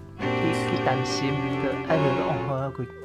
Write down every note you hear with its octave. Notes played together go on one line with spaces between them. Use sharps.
A#2 C4 D4 F#4 G4
C3 C#4
C#3 F#3 C#4 F4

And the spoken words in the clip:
去去担心的，爱着说哦，好，规